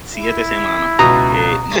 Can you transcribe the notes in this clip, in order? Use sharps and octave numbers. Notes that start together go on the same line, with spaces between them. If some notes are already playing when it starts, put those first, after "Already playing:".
E4
C#2 B2 A#5 D#6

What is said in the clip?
siete semanas. Eh, no